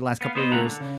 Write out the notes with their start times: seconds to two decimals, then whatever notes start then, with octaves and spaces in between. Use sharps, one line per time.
0.21 B3 F5
0.35 B3 C5 C#5 D#5
0.52 C#2 A#2 A3 E4 F#5 A#5
0.65 D3
0.80 C#3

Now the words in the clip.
the last couple of years